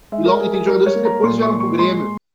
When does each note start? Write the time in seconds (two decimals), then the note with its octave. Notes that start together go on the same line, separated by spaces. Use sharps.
0.12 G#3 E5
0.26 A#4
0.40 G#3 G#4
0.54 G#4
0.67 G3 A#4
0.86 C#5
0.95 A#3
1.05 A#5
1.23 A#2 C6
1.42 C#6
1.51 G#3
1.60 C#6
1.79 G#3 C6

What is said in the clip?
e, logo, e tem jogadores que depois vieram pro Grêmio.